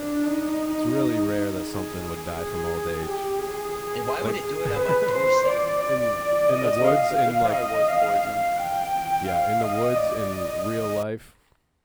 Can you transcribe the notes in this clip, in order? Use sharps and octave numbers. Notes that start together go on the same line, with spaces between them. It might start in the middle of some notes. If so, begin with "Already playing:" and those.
Already playing: D4
D#4
G#4
G#4
G4
G#4
G#4
G#4
B4
C5
D5
D5
D#5
F5
D#5
F5
F5
G5
F5
D#5
D5
D#5